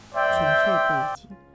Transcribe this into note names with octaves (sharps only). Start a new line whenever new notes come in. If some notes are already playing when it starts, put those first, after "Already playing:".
C5 D5 E5 G5